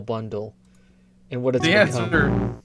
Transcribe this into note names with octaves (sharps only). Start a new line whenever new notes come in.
G#2 B2 F#4
A#1 G3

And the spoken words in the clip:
Bundle, and what it's the become. answer